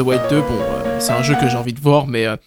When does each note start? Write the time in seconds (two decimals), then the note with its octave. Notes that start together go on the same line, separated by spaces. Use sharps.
0.11 A#2 D#5
0.24 C#5
0.36 A#3 B4
0.60 A#3 C#5
0.85 A#3 C#5
1.09 A#3 E5
1.33 A#3 F#5